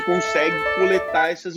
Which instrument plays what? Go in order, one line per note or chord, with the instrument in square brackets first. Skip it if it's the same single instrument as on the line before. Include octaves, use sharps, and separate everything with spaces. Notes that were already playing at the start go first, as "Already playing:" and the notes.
Already playing: [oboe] A4
[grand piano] E5
E5
C5
D5
E5
D5
E5
[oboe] B4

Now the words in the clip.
consegue coletar essas